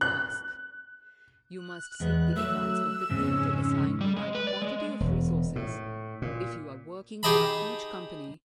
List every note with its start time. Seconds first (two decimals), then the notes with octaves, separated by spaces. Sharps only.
0.01 F#6
1.54 F#6
2.00 E2 G#3 B3
2.36 F#3 A3 E6
3.10 F2 G#2 C#3 G#3 C#4
4.01 G3
4.16 G#3
4.35 B4
4.47 D5
4.62 G#3
5.00 E1
5.56 A2
6.22 A#2
7.23 D#4 G4 G#4 D#5 A5 B5